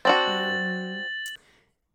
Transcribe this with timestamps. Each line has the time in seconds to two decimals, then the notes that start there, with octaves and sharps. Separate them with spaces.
0.05 C4 D4 F#4 A6 F#7